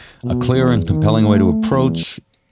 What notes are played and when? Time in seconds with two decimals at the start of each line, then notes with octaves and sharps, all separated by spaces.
0.24 B2
0.54 E2
0.90 D#3
1.18 A3
1.72 E2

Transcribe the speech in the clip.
A clear and compelling way to approach